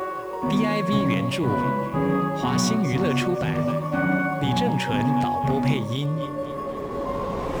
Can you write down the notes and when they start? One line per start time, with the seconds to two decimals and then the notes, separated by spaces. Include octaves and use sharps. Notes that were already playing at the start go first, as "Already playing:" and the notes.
Already playing: F#4
0.42 D#3 B3 C#5
0.92 C#3 F#3 C#4
1.42 C#3 G#3 B3 B4
1.94 D#3 F#3 C#4 G#4
2.43 B2 F#3 B3 F#4
2.92 C#3 B3 F#4
3.43 D#3 B3
3.93 D#3 F#3 C#4 F#5
4.43 B2 F#3 B3 G#5
4.93 C#3 B3
5.43 C#3 G#3 B3